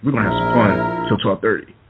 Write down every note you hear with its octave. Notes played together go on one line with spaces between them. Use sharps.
A#1 E4 A#4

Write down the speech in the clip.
We're gonna have some fun till twelve thirty